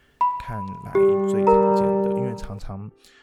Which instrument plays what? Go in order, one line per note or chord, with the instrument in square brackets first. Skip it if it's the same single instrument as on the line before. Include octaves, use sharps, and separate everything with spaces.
[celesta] B5
[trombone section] G3 [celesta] G4
[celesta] A#4 A#5